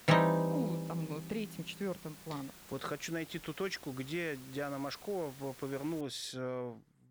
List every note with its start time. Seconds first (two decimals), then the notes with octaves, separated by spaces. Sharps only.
0.08 E3 G3 C4 D#4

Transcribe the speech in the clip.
ну, там, третьим, четвертым планом. Вот хочу найти ту точку, где Диана Машкова повернулась э,